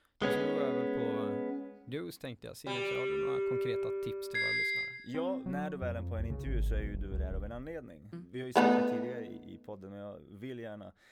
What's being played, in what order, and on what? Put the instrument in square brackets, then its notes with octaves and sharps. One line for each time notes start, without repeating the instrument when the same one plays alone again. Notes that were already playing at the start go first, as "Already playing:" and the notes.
[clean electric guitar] G#3 B3 C#4
[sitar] G3
[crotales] G#6 C7
[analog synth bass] C4
F#3
F2
B1
C#3
G#1
B1
F#1
C#2
D#1
[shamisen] A3 B3 D#4